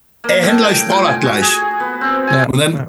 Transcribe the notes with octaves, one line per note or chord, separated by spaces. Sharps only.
A#3
A2
G5
F4
G#5
F#4
G#4
G#4
B3
C4
G#5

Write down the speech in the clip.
Ey, Händler, ich brauche das gleich. Ja, und dann ja.